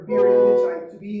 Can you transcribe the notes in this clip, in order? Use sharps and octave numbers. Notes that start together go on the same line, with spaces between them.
B2 G#3 B3 F#4 B4